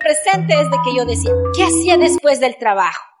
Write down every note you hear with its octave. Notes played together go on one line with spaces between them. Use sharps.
A#6
E3
D#6
B5
C#4
F2
B4
D6
E4
F4
C#4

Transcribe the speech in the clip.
presente es de que yo decía, ¿qué hacía después del trabajo?